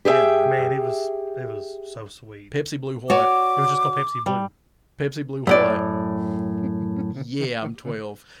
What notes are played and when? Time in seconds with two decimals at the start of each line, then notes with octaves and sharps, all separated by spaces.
0.05 G4 G#4 C5 E5 G5
3.10 F#4 C#5 D5 D6
4.26 G3
5.47 F#2 A2 D5